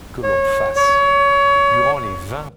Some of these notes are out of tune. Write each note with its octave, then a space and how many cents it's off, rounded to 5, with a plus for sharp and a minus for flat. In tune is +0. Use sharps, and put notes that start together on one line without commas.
C#5 -25
C#5 +25